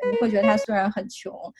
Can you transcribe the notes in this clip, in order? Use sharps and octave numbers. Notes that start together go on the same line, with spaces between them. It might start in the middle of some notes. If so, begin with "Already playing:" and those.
B4
A#4
C#5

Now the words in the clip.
你会觉得他虽然很穷。